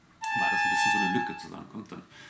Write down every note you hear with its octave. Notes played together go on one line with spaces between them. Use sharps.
G#5 A5